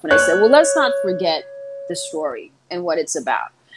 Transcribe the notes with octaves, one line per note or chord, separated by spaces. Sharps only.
C#5 F#6